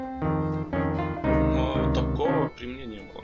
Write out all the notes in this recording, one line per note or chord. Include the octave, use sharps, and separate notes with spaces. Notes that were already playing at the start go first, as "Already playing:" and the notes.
Already playing: C4
F2 D#3
F2 D#3 C#4
F4
C#2 C3 D#3 D#4
C#2 C3 D#3
C3 D#3 C#4